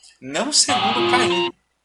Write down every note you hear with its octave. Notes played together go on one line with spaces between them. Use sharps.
G#2 B2 F#5
G5
F4
C4 A#5